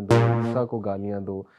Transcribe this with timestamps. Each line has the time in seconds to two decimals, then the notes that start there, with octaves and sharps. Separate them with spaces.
0.11 A#2